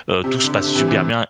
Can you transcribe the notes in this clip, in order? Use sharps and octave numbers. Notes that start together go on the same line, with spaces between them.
C3
D3
D3
C3 E3
C3 E3